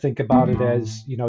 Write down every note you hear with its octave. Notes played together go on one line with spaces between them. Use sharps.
B3
E3
G#3
A2